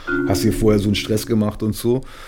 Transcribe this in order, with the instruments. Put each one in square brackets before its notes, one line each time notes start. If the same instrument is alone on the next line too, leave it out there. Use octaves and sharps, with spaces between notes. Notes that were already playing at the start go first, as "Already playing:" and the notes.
[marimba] C3 C#4 D4 F4 F6 F#6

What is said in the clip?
hast du hier vorher so einen Stress gemacht und so.